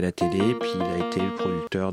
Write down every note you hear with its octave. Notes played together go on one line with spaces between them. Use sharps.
F4
A#3
A#3
F4
A#3
A#3
A#3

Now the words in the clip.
la télé. Puis il a été le producteur